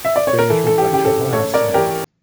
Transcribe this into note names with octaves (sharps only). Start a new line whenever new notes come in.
E5
D5
C#5
A#4
E3 A4
A4
G4
C#3 G4
A4
A3 A4 C#5
A#4 D5
E3 G4 A#4